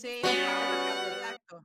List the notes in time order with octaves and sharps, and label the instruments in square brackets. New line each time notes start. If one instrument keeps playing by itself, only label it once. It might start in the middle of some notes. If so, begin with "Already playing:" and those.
[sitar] G3 B3 [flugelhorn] C#4 [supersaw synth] F#4 [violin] F#5